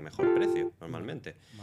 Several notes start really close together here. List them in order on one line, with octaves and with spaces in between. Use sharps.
G4 F4 A4